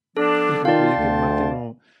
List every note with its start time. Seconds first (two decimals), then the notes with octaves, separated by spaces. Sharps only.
0.17 F3 B3 D4 A4
0.65 D#3 F4 D5 F5 G5 A5 C6
0.99 D2